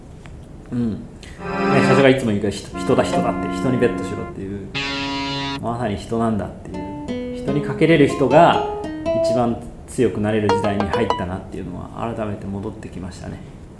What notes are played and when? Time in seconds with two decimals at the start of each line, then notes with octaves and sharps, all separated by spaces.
1.35 C#3 F3 G3 G4 E6 D#7
2.74 F#2 F4
3.13 F3
4.75 C#3
6.74 D4
7.08 B3
7.48 G#3
8.09 F4
8.31 A4
8.53 G#4
8.84 D#4
9.06 E4
10.49 A#4
10.64 G#3
10.80 G3
10.93 B4
11.10 B5